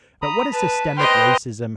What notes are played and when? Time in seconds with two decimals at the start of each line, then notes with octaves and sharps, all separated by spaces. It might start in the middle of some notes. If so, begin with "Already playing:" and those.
0.22 A#5 B5 D#6
0.53 B4 A5
0.97 B4 C5 D#5 G5 C6 F6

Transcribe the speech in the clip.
But what is systemic racism?